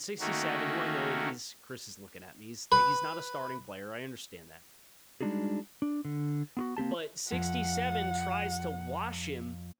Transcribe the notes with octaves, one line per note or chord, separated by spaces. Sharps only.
D#3 A3 A#3 C#4 F#4
B4
G3 G#3 D4 D#4 F#4 G#4
D4
D3
B3 F4 F#4
A#3 C4 G4 A5
F2 F#5 G#6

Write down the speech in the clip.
67, who I know is, is Chris is looking at me. He's he's not a starting player. I understand that. But 67 tries to wash him